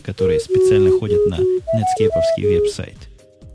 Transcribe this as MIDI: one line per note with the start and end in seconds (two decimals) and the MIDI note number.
0.19 0.39 70
0.50 0.96 66
1.08 1.27 68
1.37 1.57 66
1.67 1.76 76
1.81 1.97 78
1.98 2.10 69
2.11 2.34 76
2.42 2.67 68